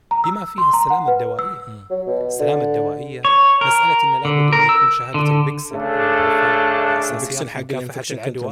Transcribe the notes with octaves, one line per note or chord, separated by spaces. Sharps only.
A#5
E6
C6
A#5
F#5
B4
E6
F#3
B2
D3
C#5
A#4
D3
A#4
E6
D3
C#3 A3 D4 A4